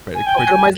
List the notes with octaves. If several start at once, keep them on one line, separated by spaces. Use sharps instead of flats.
G#5
G5
G#5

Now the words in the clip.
Pera Qual era o mais